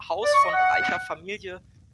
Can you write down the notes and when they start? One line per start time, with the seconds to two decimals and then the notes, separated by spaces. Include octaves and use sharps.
0.24 D5
0.34 C#6
0.44 D#5
0.53 F#5